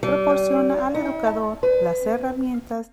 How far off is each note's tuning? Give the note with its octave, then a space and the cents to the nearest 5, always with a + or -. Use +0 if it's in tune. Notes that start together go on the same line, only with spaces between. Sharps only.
G3 -35
E4 -45
B4 +35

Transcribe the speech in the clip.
proporciona al educador las herramientas